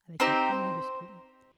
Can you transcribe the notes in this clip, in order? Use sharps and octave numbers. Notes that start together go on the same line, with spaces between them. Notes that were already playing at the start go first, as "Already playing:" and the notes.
C4 D#4 G4 C5